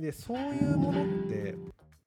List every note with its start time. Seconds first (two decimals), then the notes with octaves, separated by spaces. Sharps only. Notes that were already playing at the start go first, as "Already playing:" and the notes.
0.51 C3
0.61 D3
0.70 D#3
0.80 F3
0.93 G3